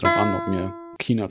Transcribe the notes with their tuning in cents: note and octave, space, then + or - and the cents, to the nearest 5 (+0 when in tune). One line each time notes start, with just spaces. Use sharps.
E4 +45